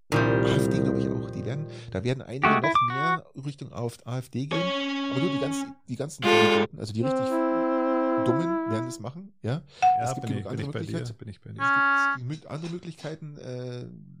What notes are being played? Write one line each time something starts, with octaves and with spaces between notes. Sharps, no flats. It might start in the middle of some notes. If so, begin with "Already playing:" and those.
C2 A#2 D#3 F3 G3
G#3 A3 F#4 G4
E4
D6
F#4
C#4 C#5
G#3 F4 G4 A4
C4
E4
F#5
C#4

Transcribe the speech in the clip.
AfD glaube ich auch. Die werden, da werden einige noch mehr Richtung auf AfD gehen. Aber nur die ganz, die ganzen Vollidioten, also die richtig Dummen werden das machen, ja. Ja, es gibt bin, ich, bei dir, bin ich bei dir. Es gibt, es gibt andere Möglichkeiten, äh,